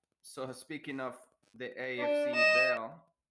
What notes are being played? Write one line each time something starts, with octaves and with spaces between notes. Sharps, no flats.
D4
D#5 E7